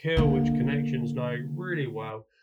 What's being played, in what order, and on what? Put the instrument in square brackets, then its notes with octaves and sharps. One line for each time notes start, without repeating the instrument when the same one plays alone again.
[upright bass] D3 A#3